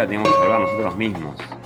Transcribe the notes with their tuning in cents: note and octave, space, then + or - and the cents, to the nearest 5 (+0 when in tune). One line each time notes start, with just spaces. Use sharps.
C#5 -20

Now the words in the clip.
la tenemos que salvar nosotros mismos.